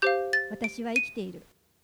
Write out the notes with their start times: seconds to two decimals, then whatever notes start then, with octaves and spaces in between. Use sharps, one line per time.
0.02 G4 C5 F5 G6
0.33 A6
0.64 D7
0.96 D#7